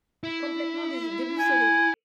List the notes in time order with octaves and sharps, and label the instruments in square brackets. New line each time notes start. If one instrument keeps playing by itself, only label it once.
[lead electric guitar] E4
[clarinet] G#5